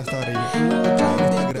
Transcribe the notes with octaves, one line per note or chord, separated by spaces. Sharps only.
E5
G#5
F#4
A#3
D#4
F#3
G2
F#3
E4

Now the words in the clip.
story. Lu Eh, cantik Instagram.